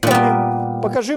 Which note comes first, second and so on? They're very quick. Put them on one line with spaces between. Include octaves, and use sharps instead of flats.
A#2 G3 B3 A#3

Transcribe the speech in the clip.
проблем. Покажи